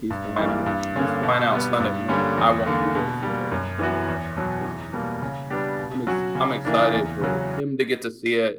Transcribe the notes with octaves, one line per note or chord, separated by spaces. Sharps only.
G2
E3 G3 A#3
G2
D3 A#3 C#4
B2
G3 B3
G2
D3 G3 A#3 C#4
E2
D3 A#3
B2
G3 A#3
F#2
E3 B3 F#4
E2
B2 F#3
E2
B2 G3 A#3
C#3
G3 B3 D4 G4
B2
F#3 C#4 F#4
C#3
E3 A#3 D4
E2
C#3 F#3